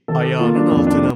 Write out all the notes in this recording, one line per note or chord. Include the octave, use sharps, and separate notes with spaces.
D#3 A4
A#3 F4
D4
F2
D4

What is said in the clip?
ayağının altına